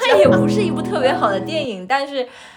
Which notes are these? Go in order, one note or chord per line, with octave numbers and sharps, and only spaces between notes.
D5
E2 B2 G#3 B3 C#5
F#5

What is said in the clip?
那也不是一部特别好的电影，但是。